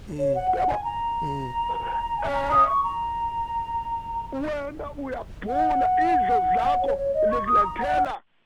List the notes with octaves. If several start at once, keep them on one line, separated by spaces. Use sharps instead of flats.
C#5
F#5
F#5
G#5
A#5
G#5
A#5
D#6
C#6
A#5
F#5
C#5
C#5
D#5
C#6
D#6
A#5
F#5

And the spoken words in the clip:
Mm. Yabo mm. Eh wena uyabhula idlo zakho likulethela